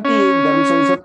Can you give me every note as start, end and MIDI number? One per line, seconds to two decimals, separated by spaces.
0.05 0.94 61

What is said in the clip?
की एक धर्म संसद